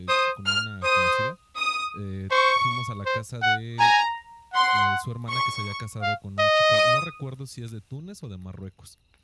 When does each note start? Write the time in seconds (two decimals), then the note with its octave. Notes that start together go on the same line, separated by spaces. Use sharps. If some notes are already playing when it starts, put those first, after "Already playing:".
0.09 C5 D#6
0.46 F6
0.83 C5 D#6
1.57 D#6
2.31 C5 C#6
3.06 C5
3.42 F#5
3.79 G#5 A#5
4.54 F#5 C6
5.28 C#6
6.02 F5
6.39 D#5
6.76 D#6